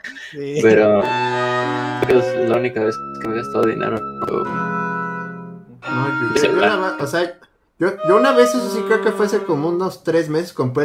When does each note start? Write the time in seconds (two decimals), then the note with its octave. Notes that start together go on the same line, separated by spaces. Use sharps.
1.02 B2 A5
1.35 D#5
1.66 D4
2.06 F#4 C5
2.85 C#2 E6
4.45 C3 F3 G#3 B4
5.82 D#4 F6
8.01 D#5
8.58 G3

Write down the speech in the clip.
Sí. pero creo que es la única vez que me he gastado dinero en un juego. No, yo, yo- yo celular. una vez- o sea, yo, yo una vez, eso sí creo que fue hace como unos tres meses, compré